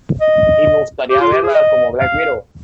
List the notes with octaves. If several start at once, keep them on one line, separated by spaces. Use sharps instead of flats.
D#5
G4
F4
G4
G#4
D#5
F5